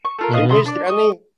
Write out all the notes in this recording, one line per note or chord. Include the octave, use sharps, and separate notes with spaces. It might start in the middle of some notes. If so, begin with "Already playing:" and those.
C#6
A3 F4 A#4
B4 D#5 F5 D#6
E5 B5 C6 D#6
D4 D5
D#5 C#6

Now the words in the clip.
С другой стороны,